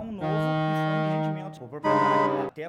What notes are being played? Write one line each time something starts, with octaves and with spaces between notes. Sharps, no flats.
D#3
G2 C#3 G#3 D#4 B5